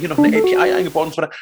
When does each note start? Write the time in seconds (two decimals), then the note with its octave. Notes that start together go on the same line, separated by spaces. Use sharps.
0.18 D4
0.27 A3
0.35 A4
0.44 F#4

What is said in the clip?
hier noch eine API eingebaut und so weiter.